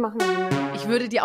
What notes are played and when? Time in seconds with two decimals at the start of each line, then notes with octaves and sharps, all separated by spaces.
0.20 F#4
0.51 C#3